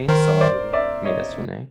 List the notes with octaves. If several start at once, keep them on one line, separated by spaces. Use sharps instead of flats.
D#3 A#4 C5
C5 D5
D5 E5
C#5 D#5